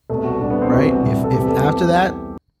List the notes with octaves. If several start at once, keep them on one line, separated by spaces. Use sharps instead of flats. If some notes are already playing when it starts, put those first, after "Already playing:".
C2 B2 G3 A3
F#4
C2 B2 G3 D4
B3
C4
C2 C3 E3 G3 F#4
C2 C3 E3 G3
A4
E2 C3 E3 G3 G4
A4